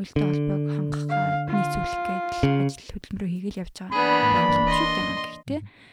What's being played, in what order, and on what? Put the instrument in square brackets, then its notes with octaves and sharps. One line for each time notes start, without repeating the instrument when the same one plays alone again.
[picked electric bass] D3
[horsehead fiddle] F5
F4
[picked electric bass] C#3
[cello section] E3 A#3 D4 [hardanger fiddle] B3 G#4 [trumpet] B5
[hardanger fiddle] D#5 C6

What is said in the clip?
уялдаа холбоог хангах гад нийцүүлэх гээд л ажил хөдөлмөрөө хийгээл явж байгаа байгууллагууд шүү дээ. Гэхдээ